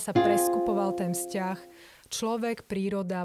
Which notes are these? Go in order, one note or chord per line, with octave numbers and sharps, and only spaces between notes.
C4 F4 G#4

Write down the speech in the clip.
sa preskupoval ten vzťah človek, príroda,